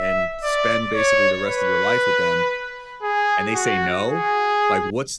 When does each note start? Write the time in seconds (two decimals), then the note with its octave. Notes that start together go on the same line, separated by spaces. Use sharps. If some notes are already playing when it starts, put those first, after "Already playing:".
Already playing: E5
0.43 D5
0.95 C#5
1.46 B4
3.02 G#4
3.54 F#4
4.06 G#4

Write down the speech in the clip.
and spend basically the rest of your life with them and they say no, like what's